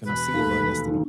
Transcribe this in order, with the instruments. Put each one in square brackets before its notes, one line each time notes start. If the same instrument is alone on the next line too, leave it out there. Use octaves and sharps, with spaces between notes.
[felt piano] E1 [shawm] B4
[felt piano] D#2 D#3 A3
E1
D#3